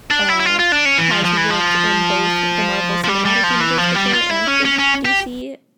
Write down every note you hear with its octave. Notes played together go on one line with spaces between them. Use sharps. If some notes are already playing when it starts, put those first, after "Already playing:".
D4
E4
E4
F4
F4
D4
C#4
E3
F3
F3
E3
F3
F3
G3
G3
F3
E3
F3
G3
F4
E4
C#4
C#4
C#4
G4